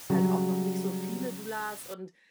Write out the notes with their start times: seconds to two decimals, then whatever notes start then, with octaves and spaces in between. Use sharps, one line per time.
0.10 C#3 F#3 G3